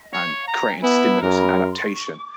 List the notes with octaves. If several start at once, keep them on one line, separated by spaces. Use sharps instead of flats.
C#5
A#5
B3 E4
F#2 A#4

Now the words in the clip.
and creating stimulus and adaptation